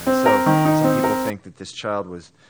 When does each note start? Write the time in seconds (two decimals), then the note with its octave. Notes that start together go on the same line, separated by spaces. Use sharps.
0.06 C4
0.26 A#4
0.46 D#3
0.65 D#4
0.84 C4
1.04 A#4